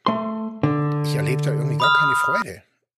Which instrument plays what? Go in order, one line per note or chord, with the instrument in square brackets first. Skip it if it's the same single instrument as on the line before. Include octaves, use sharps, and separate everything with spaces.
[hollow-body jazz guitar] A3 C6
D3
[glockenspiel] B5 D#6 F6